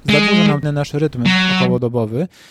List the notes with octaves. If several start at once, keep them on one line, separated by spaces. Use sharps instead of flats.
G#3
F#3